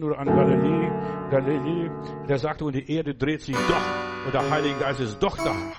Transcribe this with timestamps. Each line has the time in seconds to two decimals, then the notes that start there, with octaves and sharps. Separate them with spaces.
0.26 B1 F#2 D3 A3 A#3
3.53 G2 F#3 B3 B4 D5
4.40 C#3
5.38 E4 C#6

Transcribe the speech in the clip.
nur an Galilei, Galilei, der sagte, und die Erde dreht sich doch. Und der Heilige Geist ist doch da.